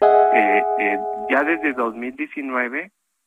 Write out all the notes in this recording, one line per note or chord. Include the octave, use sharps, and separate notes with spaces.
G#4 D#5 E5 F#5 G#5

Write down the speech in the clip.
eh, eh, ya desde 2019,